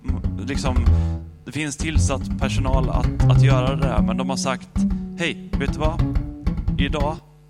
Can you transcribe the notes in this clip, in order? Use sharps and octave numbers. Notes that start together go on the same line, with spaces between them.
F2
F#2
F#2
F2
E2
E2
F2
F2
F#2
G2
F#2
G#2
D3
E3
D#3
D3
D3
C#3
C3
C3
D3
D#3
E3
F#3
G3
F#3
F3
E3
D#3
C#3
D3
E3
F3
E3
F3
E3
F3